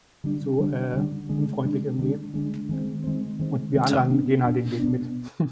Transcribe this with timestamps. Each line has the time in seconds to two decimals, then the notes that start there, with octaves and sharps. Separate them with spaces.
0.24 D3 G3 D4
0.59 D3 G3 D4
0.94 D3 G3 D4
1.29 D3 G#3 D4
1.64 D3 G#3 D4
1.99 D3 G#3 D4
2.34 D3 G#3 D4
2.69 D#3 G#3 C4
3.04 D#3 G#3 C4
3.39 D#3 G#3 C4
3.74 D#3 G#3 C4
4.09 B2 B3 D4
4.44 B2 B3 D4
4.80 B2 B3 D4